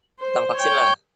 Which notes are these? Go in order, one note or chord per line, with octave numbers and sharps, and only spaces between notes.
C5
C#5 G5